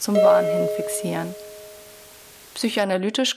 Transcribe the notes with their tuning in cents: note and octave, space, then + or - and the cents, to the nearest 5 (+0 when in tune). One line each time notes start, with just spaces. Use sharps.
G#4 +20 D#5 +5